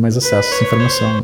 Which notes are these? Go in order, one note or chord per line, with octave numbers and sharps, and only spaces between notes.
B4
C#5
C5